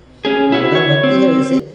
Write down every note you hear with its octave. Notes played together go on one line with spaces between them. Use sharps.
C#4 G#4
E4 F#4
C#5
C4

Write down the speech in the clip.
नवदा भक्ति है वैसे,